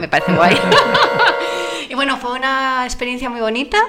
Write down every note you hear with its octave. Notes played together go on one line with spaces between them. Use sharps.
A#4 B4 C#5 D#5 F5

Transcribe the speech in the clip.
me parece guay. y bueno, fue una experiencia muy bonita.